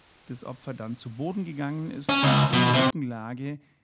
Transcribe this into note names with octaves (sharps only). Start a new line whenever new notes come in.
C#4
C#2
B2
C3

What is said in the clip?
das Opfer dann zu Boden gegangen ist und in Rückenlage